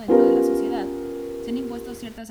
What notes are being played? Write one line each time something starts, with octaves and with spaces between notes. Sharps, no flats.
B3 C#4 F4 G4 A#4 B4